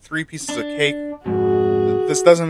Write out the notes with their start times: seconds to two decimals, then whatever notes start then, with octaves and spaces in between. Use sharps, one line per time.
0.49 D4
1.26 F2 G#2 F#4 G#4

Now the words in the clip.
three pieces of cake, this doesn't